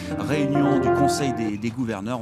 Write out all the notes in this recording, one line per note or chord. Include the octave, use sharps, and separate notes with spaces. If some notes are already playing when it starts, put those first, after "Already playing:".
Already playing: F2 D4
D#3
G3
C3 F4
G4
F2 F4
F4
D#3 F4
D#3